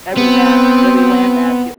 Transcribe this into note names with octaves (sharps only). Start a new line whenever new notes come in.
B3 C4